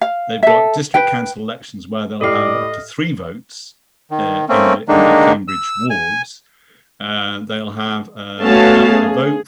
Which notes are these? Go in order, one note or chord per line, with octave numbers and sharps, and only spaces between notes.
F5
A4 E5
B4 G5
A2 G4 A4 D5 D#5 F6 C7
D#3
A3 A#3 C4 C#4
D3 D#3 G#3 A#3 D4 D#4
E6
G#5
A3 B3 C#4 F#4 F5 A5
G#4